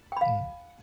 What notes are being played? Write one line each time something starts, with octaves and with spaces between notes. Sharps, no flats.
F5 G5 B5